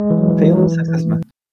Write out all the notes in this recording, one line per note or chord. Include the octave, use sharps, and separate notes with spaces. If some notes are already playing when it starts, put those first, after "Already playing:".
Already playing: G#3
E3
F#3
E3
F#3
F#3
E3
E3